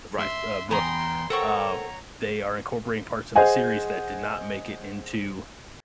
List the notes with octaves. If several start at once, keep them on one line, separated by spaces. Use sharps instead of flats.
E5 C6
E2 B3 G5 G#5 A#5 C6
A4 A#4 C5 C#5 F#5 G5 A#5 C#6
G#4 C5 D#5 F#5 G#5